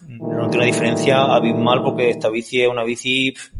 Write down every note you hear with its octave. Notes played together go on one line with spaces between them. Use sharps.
A#2 D#3 E3 G3 A3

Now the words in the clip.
noté una diferencia abismal porque esta bici es una bici,